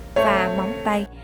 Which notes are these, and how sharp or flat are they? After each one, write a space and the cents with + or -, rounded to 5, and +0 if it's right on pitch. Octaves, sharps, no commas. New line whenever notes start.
A3 +15 C4 +0 C#5 -5